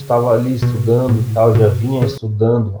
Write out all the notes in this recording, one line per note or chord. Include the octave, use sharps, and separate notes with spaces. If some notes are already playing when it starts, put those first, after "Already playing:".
Already playing: C#3
B2
A2
B2
A2
B2
C#3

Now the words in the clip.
estava ali estudando e tal, já vinha estudando